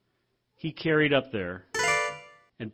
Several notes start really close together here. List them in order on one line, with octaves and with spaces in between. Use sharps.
A4 B4 F5 D5